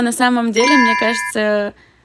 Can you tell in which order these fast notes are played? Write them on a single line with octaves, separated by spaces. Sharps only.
C7 B5 D7 G#6 A6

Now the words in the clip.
на самом деле, мне кажется,